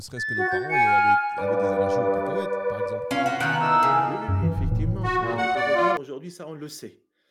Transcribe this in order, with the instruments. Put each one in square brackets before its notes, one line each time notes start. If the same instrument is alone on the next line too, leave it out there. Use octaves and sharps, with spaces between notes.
[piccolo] A6
[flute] F#4
G6
[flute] G#5 [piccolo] C#7
[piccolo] F6
[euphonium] G2 [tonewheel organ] B4 D5
[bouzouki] C#4 F5 [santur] F4 B5
[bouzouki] F#4
[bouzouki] D#3 B3 [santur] G5 A5 A#5 [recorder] F#6
[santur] A#3 D#4 E4 [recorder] E6
[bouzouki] C#3 [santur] G#5 A5 D6
[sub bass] F#2
E3
D1
A2
[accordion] F#4
A#2
F#5
D5
F4